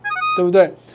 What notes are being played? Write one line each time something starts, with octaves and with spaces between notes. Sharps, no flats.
G#5
D#6
F#5
D#6